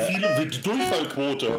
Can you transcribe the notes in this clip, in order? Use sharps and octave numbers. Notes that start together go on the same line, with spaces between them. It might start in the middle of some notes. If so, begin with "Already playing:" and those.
D#5
F#4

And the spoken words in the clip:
viele, wie die Durchfallquote,